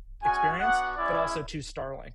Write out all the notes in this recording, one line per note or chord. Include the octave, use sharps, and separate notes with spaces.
G#3 C#4 F#4 G#5
B3 D4 F#4 F#5
G#3 C#4 E4 D5